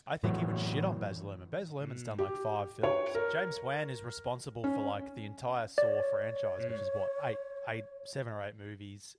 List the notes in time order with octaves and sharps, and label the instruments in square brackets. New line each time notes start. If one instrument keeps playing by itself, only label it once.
[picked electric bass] A2 E3 F#3
[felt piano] G4
C#5
A#4
C#4
[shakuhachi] C#5 [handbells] D5